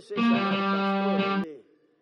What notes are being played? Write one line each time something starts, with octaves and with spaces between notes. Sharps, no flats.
A#3
G3
G3
G3